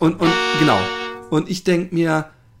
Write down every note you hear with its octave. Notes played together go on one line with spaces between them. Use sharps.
A#3 F#4